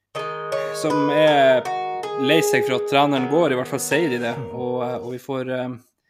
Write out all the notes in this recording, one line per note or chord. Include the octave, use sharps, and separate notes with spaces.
D#3 G#3 D#4 D#5
C#5
B4
A#4
F#4
G#4
D#3 F#3 B3
A#4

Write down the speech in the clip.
som er lei seg for at treneren går, i hvert fall sier de det. Og, eh, og vi får eh,